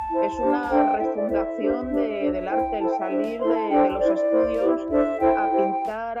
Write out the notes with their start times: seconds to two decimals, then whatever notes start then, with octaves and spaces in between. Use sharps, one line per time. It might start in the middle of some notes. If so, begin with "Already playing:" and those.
Already playing: A5
0.09 E4 C5
0.39 D4 G4 C5
0.64 A5
0.69 D4 A4 C5 G5
0.99 E4 A4 C5 E5
1.15 D5
1.29 E4 A4 C5 E5
1.60 D4 G4 C5
1.90 D4 G4 C5
2.19 D4 A4 C5
2.34 E5
2.49 E4 C5 G5
2.79 E4 A4 C5 A5
2.90 G5
3.00 E5
3.09 D4 C5
3.39 E4 A4 C5 C6
3.54 A5
3.70 D4 A4 C5 G5
3.99 E4 C5 D5
4.15 D5
4.29 E4 C5
4.60 E4 G4 C5
4.90 D4 A4 C5 E5
5.19 E4 A4 C5 G5
5.50 E4 G4 C5